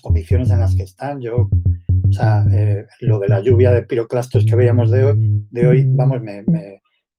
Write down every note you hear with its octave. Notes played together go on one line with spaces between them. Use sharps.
E2
F2
G2
F#2
G2
F2
F2
F2
F#2
F#2
G2
A2
G#2
G2
G#2
A2
A2
G2
G#2
A2
G#2
A2
G#2
A2
G#2
A2
G#2
A2
G#2
D3
C#3
C3
C#3
E3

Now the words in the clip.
condiciones en las que están. Yo, o sea, eh, lo de la lluvia de piroclastos que veíamos de hoy, de hoy vamos, me,